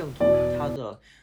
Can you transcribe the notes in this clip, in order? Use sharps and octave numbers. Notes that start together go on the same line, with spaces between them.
E2 B2 D5